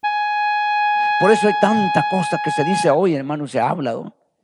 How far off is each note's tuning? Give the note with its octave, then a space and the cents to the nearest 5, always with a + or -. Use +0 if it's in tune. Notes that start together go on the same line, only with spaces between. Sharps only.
G#5 +10